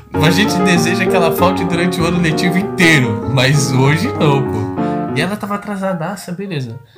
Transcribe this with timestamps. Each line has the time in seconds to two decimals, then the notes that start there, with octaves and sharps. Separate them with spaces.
0.14 F#2 A#4
0.44 D3 F3 A4
0.60 G#4
0.75 A#2 G4
1.06 G3 A#3 G4
1.38 F#2 G#4
1.58 G4
1.68 C#3 F3
1.78 F#4
1.98 D2 F#4
2.14 G4
2.30 D3 F3 A#3 F#4
2.45 G4
2.61 B2 G4
2.81 G#4
2.91 G#3 B3
3.02 A#4
3.22 F#2 A4
3.53 C#3 E3 A3 G#4
3.84 G2 A4
4.05 G#4
4.15 D#3 G#3
4.25 F#4
4.45 F#2
4.77 D3 F3 A3
5.08 B2